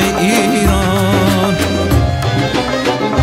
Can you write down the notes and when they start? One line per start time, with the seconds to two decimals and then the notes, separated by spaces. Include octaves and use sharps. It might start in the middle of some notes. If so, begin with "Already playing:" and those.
Already playing: F5
0.08 G3
0.47 D#3
0.84 G#2
1.20 G3 D#5
1.45 D#5
1.58 F2
1.71 D#5
1.79 C#5
1.87 D#5
1.95 C3 F5
2.32 C3